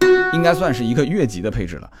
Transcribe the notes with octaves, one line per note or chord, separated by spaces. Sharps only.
F#4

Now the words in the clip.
应该算是一个越级的配置了。